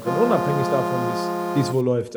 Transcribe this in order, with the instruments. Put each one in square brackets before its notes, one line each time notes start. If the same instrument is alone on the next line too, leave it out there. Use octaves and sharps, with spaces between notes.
[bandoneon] F3 G#3 F4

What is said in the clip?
können, unabhängig davon, wie es wie es wo läuft.